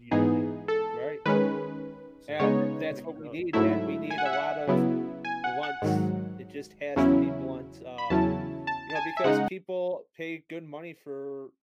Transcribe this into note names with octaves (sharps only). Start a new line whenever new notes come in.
G#2 E3 B3 D#4 G#4
A4
D#3 G#3 C#4 B4
C#3 G#3 B3 D#4 C#5
G#2 F#3 A3 E4 E5
G#5
F#5
E5
F#5
C#3 F#3 B3 E4
G#5
F#5
F#5
G#2 D#3 F#3
E2 C#3 F#3 C#4 E4
B5
E2 C#3 F#3 C#4 E4 A5
A5
A5
G#5
E5
C#3 G#3 D#4 F#5